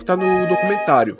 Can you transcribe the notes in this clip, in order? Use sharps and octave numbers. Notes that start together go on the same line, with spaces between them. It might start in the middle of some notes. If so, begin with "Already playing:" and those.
D#5 G#5